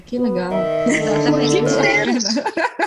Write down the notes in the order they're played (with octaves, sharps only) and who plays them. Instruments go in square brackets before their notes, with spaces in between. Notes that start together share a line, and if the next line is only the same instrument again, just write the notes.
[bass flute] B3
[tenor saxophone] D#3 [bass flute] E5
[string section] D3 [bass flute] A4
[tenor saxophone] A2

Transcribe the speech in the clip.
Que legal. Exatamente.